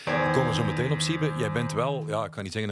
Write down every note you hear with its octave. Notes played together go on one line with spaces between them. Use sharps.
E2 D#3 C5 D5 G#6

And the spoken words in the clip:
daar komen we zo meteen op Siebe, jij bent wel, ja, ik kan niet zeggen